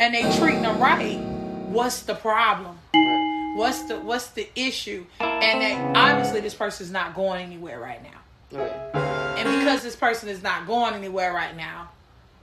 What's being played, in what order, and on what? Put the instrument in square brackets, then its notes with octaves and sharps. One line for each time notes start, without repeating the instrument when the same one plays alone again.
[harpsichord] B1 A2 D#3 E3 F#3
[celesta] D#4 G#5 C7 F#7
[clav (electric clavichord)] A#3 E4 [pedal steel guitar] A5
[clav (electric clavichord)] C4
[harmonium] C#3 E3 [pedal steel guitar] B3
[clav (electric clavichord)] G#2 D4 [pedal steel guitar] F#5
[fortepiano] G#4 E5
[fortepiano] D2 G#4 B4 [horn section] A2 C3 F5
[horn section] C4 C#4 [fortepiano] A#4